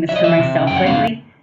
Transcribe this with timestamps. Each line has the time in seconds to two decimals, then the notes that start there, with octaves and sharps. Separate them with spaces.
0.09 F#3 E5
0.16 D#5
0.24 E3 E5
0.39 C3
0.54 C#3
0.67 F#2 G5
0.76 F#5
0.85 B3 F5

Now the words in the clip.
this for myself lately.